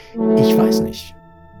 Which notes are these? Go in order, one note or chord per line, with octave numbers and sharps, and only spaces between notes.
E3 F#3 A3